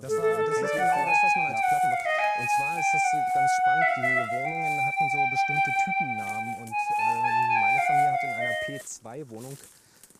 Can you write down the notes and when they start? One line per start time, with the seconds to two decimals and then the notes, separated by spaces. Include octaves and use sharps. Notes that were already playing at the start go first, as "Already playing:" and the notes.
0.08 A4
0.21 A4
0.35 A4
0.49 A4
0.63 D5
0.78 F#5
0.92 A5
1.06 G#5
1.34 G5
1.51 G5
1.63 F#5
1.77 F#5
1.91 F5
2.05 D#5
2.19 G#5
2.48 G#5
2.76 G5
3.04 F#5
3.31 F#5
3.61 F#5
3.81 E5
3.88 F5
4.03 E5
4.17 F5
4.31 F5
4.45 G5
6.71 G#5
6.85 G#5
6.99 A5
7.23 G#5
7.27 A5
7.48 G#5
7.55 G5
7.78 F5
7.85 F#5
8.12 F5
8.40 D#5